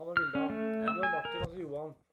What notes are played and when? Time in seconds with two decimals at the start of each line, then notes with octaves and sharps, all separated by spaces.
0.17 F6
0.35 C#4
0.50 A3
0.88 E6
1.03 G#5
1.25 A#4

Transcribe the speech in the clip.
Han har bilde av ja. Johan Martin, altså Johan.